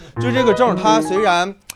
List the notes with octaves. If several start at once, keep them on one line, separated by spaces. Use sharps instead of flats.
A#2
B4
D#5
F#3
D#3
G#5
D6